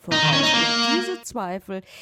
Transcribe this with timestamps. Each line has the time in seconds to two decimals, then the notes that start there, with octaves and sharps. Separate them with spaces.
0.12 D#4
0.22 D#3
0.33 C#4
0.43 D#4
0.54 A#3